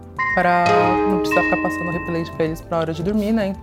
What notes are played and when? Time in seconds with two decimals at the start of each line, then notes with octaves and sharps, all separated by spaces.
0.19 C6 A#6 C7
0.66 D#4 G#4
1.31 C6 A#6 E7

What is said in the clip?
para não precisar ficar passando repelente para eles na hora de dormir, né?